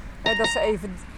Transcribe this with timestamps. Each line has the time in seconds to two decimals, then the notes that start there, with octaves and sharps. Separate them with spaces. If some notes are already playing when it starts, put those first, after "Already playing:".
0.26 A#5
0.44 A#5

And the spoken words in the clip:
eh, dat ze even,